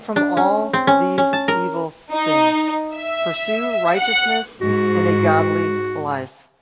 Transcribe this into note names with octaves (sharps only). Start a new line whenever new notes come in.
D4
C#4
C4
C#4
C#4
A5
A#4
D#4
E5
F#5
G#2 F#4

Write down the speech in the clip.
from all these evil things. Pursue righteousness and a godly life,